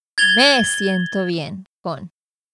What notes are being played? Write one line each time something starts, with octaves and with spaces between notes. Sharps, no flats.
G#6 A6 F7 G7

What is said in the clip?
Me siento bien con.